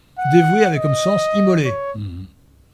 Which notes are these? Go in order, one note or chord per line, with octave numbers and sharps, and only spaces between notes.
F#5
D#5
C#5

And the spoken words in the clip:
dévouer avait comme sens immoler Mhm.